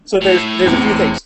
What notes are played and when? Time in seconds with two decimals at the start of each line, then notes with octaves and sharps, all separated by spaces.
0.21 A2
0.66 E2 C4 C#7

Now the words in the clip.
So there's there's a few things.